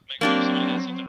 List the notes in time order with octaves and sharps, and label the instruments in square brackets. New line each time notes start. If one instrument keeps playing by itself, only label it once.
[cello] F#3 C4 [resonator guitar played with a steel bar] A#3 D4 G4